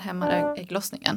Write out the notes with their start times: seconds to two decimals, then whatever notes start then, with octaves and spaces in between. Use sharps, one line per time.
0.21 C#2 B2 D4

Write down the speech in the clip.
hämmar ägg- ägglossningen.